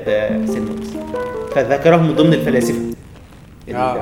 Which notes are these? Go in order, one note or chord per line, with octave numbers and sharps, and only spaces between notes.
C5
A3
G4
D#4
B4
A4
C#5
D#5
C5
A#3
A#3
F4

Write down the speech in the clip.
آه، حسين مؤنس فذكره من ضمن الفلاسفة.